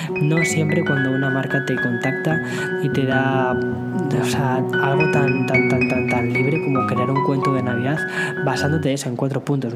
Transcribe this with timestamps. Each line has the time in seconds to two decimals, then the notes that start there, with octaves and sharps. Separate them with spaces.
0.09 F#3
0.16 D#7
0.29 F#3
0.37 B6
0.42 C#7
0.49 G#2
0.69 F#3 B6
0.86 F#3 F#6
0.96 G#6
1.09 F#3
1.23 F#6
1.30 F#3
1.51 F#3 G#6
1.70 F#3
1.77 G#6
1.90 F#3
2.04 B6
2.11 F#3
2.31 B2 G#6
2.51 F#3
2.58 F#6
2.71 F#3
2.92 B2
3.11 B2 F#6
3.32 F#3
3.53 B2
3.72 B2
3.93 F#3
4.13 B2
4.33 B2
4.53 F#3
4.73 F#3 F#6
4.93 F#3
5.00 D#7
5.14 B2
5.28 D#7
5.34 F#3
5.54 B2 C#7
5.74 B2
5.81 D#7
5.95 B2
6.08 C#7
6.15 B2
6.35 F#3 C#7
6.55 F#3 D#7
6.75 G#2 D#6
6.96 F#3 C#6
7.16 F#3 B5
7.36 F#3
7.43 C#6
7.56 G#2
7.69 F#6
7.77 F#3
7.96 F#3 G#6
8.17 F#3 G#6
8.37 F#3 F#6
8.57 F#2 F#6